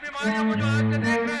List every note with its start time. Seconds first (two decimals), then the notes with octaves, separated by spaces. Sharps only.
0.23 A3
0.58 A2
1.04 A#3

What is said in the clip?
बीमारियों को जो आज देख रहे